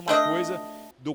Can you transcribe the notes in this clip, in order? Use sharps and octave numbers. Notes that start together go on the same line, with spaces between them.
A3 D4 D#5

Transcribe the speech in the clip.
uma coisa do